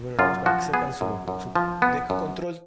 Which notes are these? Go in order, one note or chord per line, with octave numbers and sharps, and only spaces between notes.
F#2 F4
F3 F#4
B3 G#4
F#2
F#2
F3
B3
F#2